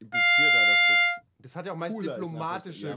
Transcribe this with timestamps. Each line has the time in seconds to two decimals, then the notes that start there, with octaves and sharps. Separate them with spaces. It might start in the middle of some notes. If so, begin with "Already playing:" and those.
0.15 F5